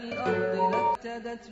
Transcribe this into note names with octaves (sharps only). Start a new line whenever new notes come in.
D5
F#3 A4
C#5
A#5
D5 A#5